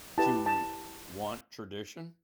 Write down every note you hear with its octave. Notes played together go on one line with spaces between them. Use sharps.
E4 G4 B4 A5
A5